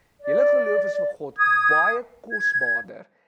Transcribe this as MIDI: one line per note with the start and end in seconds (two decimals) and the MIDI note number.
0.20 1.10 74
1.37 1.95 87
1.37 1.95 92
2.31 2.77 92